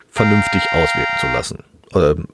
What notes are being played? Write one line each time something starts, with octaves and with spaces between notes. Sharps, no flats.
F5 G5 A#5